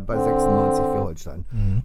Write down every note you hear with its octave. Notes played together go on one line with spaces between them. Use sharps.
D3 C4